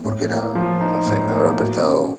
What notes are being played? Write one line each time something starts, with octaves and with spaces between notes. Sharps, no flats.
A2
A#3
F3
D#4
A2
A#3
B2
C#4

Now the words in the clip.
porque era, no sé, me habrá prestado